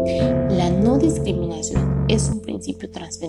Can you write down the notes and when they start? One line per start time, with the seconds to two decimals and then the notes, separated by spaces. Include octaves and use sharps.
0.19 D2 C#3 G3 B3
1.75 C#2 C#3 F#3 B3